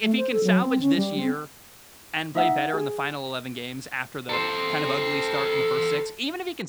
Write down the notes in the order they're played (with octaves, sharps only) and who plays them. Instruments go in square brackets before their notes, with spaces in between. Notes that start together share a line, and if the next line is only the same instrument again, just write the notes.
[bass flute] A3
C5
A4
F#3
C4
C#4
G3
C4
[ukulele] D#4 E5 F#5
G#4
[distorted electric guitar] A4 C5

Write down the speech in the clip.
if he can salvage this year and play better in the final 11 games after the kind of ugly start in the first six, even if he can